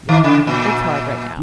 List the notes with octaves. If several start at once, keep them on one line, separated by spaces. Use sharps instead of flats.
D#3
C#3
A#2